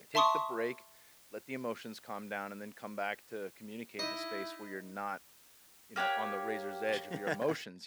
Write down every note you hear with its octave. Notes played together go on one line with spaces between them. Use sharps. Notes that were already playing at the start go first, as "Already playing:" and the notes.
E5 A5 C6 C#6 D#6
D#4 E4 D#5
A#3 G4 C#5 F#6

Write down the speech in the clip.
take take the break, let the emotions calm down, and then come back to communicate in a space where you're not, you know, on the razor's edge of your emotions.